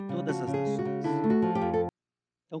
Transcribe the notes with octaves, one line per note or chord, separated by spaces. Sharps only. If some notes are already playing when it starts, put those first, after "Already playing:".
Already playing: G3
C#3
F3 F#4
C#3
G#4
G#3
F#4
C#3
D3 E4
A3
F#4
F3
G4
F2
A4